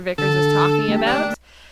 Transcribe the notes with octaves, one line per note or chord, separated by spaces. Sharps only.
D3 A4
A3 A#3 G4
D4